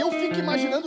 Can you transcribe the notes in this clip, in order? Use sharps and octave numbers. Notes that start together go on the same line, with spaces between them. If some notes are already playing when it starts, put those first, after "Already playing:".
Already playing: E5
D#4
F3
C4